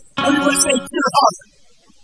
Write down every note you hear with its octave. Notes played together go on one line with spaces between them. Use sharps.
F#3 C#4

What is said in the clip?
Everybody say pure heart.